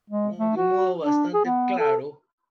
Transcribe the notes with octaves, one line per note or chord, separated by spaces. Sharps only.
G#3
A3
F#4
D4
G#4
B3
A4